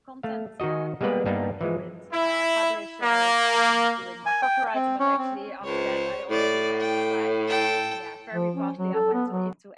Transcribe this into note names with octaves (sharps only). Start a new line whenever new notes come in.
A3 F5
D#3 D#4 F#4 D#5
G3 G#3 A#3 B3 B4 D5
G2 G3 A#3 B3 D4 D#4
E3 F3 G#3
E4
A#3
G#5
G5
C4
C#4
C4
C#2 C5 C#5
A2 D5
G5
A4 G5
F3
C#4
F#3
A4
B3
F#3